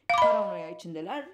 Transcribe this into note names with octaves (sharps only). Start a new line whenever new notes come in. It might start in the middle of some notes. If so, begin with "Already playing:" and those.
D#5 F5 B5 D6